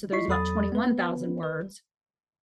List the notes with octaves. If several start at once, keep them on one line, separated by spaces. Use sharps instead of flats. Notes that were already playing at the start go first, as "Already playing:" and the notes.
E4 F4 D#5 C#6 B6 C7
E2 F#3 A4 B5 D#6 A6
B3 B4
B4